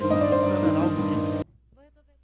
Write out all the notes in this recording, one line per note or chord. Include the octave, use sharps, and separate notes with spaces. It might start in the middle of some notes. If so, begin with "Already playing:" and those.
Already playing: G2 D#3 A#4 C5
G2 D#5
D5
G2 C5
G2 D5
D#3
D#3
G2
G2